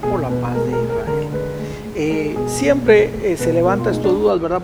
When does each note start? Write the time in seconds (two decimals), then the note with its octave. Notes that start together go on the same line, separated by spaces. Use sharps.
0.03 B2 G#4
0.29 B2 B4
0.55 G#3 A#4
0.73 A#4
0.81 G#3
0.90 A#4
1.07 D3 A#4
1.32 G#3 B4
1.59 G#3
1.85 G#3
2.10 G#3 A#4
2.36 B2 G#4
2.61 B2
2.87 G#3
3.14 G#3
3.39 B2 B4
3.66 B2 A#4
3.78 F4
3.91 G#3 D#4
4.04 D4